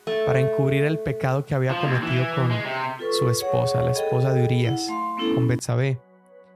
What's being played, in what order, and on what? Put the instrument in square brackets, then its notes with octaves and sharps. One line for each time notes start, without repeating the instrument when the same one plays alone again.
[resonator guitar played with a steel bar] A3
[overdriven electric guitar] F3
D#2
E3
G#3
C3
[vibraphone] F4 A4 B4 C#6
G#4 C#5 F#5 C#6
G#4 A4 D#5 G5 B5
E4 F#5
A3 F5 A5 C6
A3 B3 C#4 E4 A4